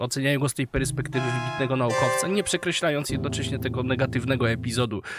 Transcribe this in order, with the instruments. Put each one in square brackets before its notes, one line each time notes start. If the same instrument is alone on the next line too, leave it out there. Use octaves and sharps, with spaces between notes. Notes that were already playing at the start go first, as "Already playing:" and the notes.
[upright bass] C3 D#3
[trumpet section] F4 E5 G#5
[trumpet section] G4 D5 A5 [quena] C5
[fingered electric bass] E2 A2 C3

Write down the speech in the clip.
oceniają go z tej perspektywy wybitnego naukowca, nie przekreślając jednocześnie tego negatywnego epizodu